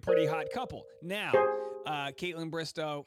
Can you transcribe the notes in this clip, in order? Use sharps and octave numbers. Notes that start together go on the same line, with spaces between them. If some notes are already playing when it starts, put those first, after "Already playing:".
A#4 C5 D5
G4 G#4 C5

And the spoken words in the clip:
pretty hot couple. Now, uh, Kaitlyn Bristowe,